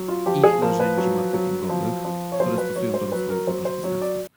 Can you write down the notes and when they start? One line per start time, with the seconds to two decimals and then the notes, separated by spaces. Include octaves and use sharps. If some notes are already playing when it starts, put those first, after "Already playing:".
Already playing: F#3
0.08 F4
0.26 F3 G4
0.44 G#4
0.61 F3 A#4
0.79 B4
0.97 F#3
1.33 F#3
1.69 F3
2.04 F3
2.32 C#5
2.40 F#3 C5
2.58 B4
2.76 F#3 C#5
2.94 C5
3.12 F#3 B4
3.30 A#4
3.47 F#3 C5
3.65 C5
3.83 F#3 C#5
4.02 D5